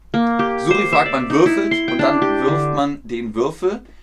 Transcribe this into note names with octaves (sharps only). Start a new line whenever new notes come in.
A#3
G4
C5
E5
D5
D#4
E4
C6
G5
D4
G4
D3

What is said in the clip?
Suri fragt, man würfelt und dann wirft man den Würfel.